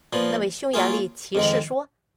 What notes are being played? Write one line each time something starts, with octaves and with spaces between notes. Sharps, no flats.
A#2 F3 B3
F#3 A#3 F4 G#4
F2 D#3 G#3